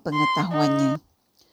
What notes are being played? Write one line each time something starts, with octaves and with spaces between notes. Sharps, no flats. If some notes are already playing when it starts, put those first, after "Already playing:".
C6
D#4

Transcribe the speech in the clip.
pengetahuannya.